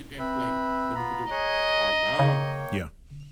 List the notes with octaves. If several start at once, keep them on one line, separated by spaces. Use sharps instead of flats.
C4 B4 E5 B5
B3 F4 A#5 B5
G#4 C#5 D#5 F#6
C#3 A#3 C#5 G5